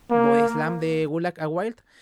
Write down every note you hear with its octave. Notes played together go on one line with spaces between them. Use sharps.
A#3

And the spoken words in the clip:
Body slam de Gulak a Wild.